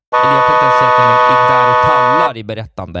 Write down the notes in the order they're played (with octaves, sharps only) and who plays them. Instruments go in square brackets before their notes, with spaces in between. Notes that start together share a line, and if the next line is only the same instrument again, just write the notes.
[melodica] B4 D#5 A5 C#6